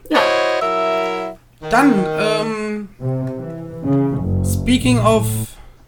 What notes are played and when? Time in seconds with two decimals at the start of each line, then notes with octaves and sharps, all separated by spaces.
0.15 E4 F#4 C5 C#5 D#5
0.62 F#3 E4 A#4 E5
1.63 D#3
3.02 C3
3.38 E3
3.86 C#3
4.20 F#1
4.79 A#1
5.11 A2